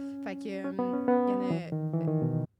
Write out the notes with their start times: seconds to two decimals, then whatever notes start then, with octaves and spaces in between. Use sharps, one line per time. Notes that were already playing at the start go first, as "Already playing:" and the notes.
Already playing: C#4
0.65 C#4
0.79 B3
0.93 C#4
1.08 B3
1.50 E3
1.72 D#3
1.93 E3
2.08 D#3
2.22 B2